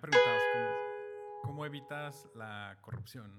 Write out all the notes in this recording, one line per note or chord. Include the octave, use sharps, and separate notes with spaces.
G#4 B4